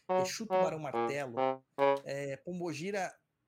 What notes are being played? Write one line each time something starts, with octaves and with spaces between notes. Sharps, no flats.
F#3
F#3
A#2
C3
C#3